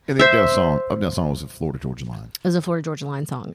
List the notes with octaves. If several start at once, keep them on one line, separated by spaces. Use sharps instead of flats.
C5 E5